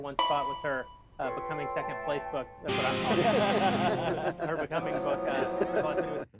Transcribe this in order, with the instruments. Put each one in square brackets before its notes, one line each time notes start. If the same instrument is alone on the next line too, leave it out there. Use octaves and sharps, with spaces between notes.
[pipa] B5
[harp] F4 B4 C#5 [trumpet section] A4 [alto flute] G5 [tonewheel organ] C6
[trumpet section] A3 A5
[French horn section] G#2 F3 [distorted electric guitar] C3 G#3 [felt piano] G4
[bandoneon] A2 F3 F#3 B3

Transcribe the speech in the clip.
one spot with her. Uh, becoming second place book. That's what I'm calling it. her becoming book uh, for the last many weeks.